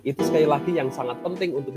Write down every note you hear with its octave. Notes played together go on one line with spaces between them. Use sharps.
E3 G3 A#3 B3 E4 F4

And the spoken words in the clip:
itu sekali lagi yang sangat penting untuk